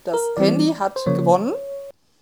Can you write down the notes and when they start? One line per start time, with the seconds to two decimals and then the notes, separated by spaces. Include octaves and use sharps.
0.14 A#4
0.37 E3 G3 C4 D5
0.96 C5
1.06 C#3 F3 A#3 C#5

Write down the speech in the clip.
das Handy hat gewonnen